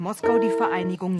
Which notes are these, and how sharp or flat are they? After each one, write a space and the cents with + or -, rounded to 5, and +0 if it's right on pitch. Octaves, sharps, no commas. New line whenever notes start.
E4 +0 A#4 -40